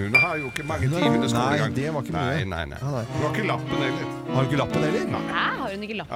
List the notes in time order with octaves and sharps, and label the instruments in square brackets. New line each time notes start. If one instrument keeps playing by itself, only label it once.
[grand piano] D7
[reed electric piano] A#3 D4
[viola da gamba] C3 D#3
C#4 D#4 F4
E3 B3 B4
A3 D4 F#4
E3 C#4